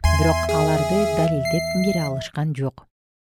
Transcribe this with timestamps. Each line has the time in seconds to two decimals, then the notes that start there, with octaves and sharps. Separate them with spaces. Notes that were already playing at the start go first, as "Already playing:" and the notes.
0.04 E2 E5 G#5 C6
0.19 E5
0.49 G#4
1.45 C7